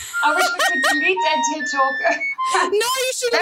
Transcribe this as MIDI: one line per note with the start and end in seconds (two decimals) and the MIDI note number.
0.14 0.54 89
0.60 1.07 94
1.17 1.54 82
1.59 2.19 93
2.20 2.32 97
2.38 2.67 84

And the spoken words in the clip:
I wish we could delete that TED talk. no, you should have.